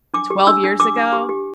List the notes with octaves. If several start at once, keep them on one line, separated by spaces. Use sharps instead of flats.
D4 D6
G4
D4 E6
D4
D4 D6
D4
G4
G4